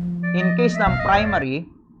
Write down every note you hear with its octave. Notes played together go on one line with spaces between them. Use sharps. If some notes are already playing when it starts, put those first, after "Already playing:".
Already playing: F3
D5
D#5
D#5
E5
B2 F5
A2 D#5
F2 C#5
D5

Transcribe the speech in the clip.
in case ng primary,